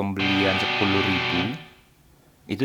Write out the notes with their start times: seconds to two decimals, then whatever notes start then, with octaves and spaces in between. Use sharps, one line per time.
0.20 B2 G3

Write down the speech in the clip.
pembelian sepuluh ribu itu